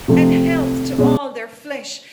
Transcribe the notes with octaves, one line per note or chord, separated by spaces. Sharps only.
C3 F3 A3 C4
B2 G#3 C#4